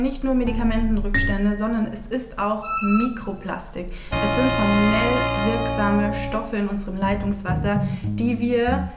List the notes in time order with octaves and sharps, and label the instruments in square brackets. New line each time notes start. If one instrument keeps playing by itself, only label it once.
[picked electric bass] D1 A3
[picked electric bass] F#2 A2 C#4 [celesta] A#6
[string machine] E6
[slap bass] A#1 E3 [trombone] C#4 [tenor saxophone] F4 [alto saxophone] D#5
[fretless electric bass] D#1 A1 G3
A1 D#2 B2 D#3
A2 C#3 F#3 G3
G#2 G#3
D#2 F#3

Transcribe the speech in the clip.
nicht nur Medikamentenrückstände, sondern es ist auch Mikroplastik. Es sind hormonell wirksame Stoffe in unserem Leitungswasser, die wir